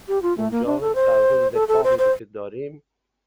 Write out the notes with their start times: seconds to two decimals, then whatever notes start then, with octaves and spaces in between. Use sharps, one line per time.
0.08 G4
0.22 F4
0.37 A3
0.51 A#3
0.66 D4
0.81 A4
0.95 C5
1.54 A4
1.68 A4
1.84 C5
1.98 C5